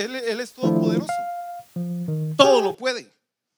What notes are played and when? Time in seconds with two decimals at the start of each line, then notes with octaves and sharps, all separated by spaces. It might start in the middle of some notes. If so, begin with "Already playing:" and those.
0.63 D#3 F3 A3 D4 E4 F4
1.09 F5
1.76 F3
2.08 D#3
2.44 G4 G#4 G5 G#5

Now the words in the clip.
es, todopoderoso. Todo lo puede.